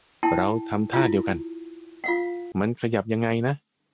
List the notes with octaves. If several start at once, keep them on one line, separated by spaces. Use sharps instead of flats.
E4 G5 A5
E4 F4
F4 F5 F#5